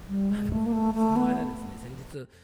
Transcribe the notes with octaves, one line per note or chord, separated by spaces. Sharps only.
G3
G#3
A3
A#3
A3
A3
B3